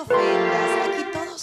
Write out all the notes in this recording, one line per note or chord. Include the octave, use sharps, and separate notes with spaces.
G3 A3 A#3 F4 G4 B4 C6